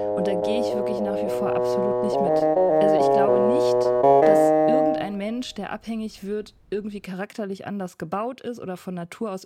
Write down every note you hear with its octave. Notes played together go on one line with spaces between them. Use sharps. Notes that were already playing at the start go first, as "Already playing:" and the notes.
Already playing: G#2
G#2
B2
G#2
B2
C#3
D#3
D#3
F#3
D#3
C#3
B2
B2
C#3
D#3